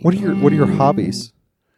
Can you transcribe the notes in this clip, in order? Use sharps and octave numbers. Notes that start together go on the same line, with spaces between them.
G3